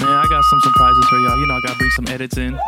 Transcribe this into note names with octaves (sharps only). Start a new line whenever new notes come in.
D#6
D#6
D#6
D7
D7
A#6